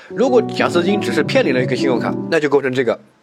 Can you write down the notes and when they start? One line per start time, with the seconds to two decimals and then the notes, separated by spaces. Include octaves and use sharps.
0.10 F#3
0.26 B2 F#4
0.43 F#3
0.59 A2
0.75 E3 G3
0.88 F#4
0.93 A2 E4
1.09 E3 G3
1.25 C#3
1.42 E3 G3
1.58 C#3 C#4
1.76 E3 G3 E4
1.92 B2 D4
2.08 G3